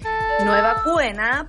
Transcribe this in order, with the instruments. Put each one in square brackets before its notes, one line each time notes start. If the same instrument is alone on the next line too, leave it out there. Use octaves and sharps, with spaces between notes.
[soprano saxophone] A4
[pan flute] D5
E6